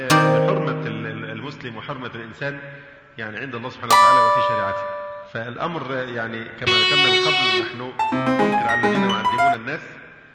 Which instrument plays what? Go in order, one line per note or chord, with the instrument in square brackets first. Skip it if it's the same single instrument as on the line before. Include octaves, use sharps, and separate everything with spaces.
[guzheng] D#3 C4 A#4 C5 D5
[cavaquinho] D5 B5
[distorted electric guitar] F#4
[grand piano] A5
C3
C4
G#3
G#5
A#6
G#3
G3
F#7
B5
F5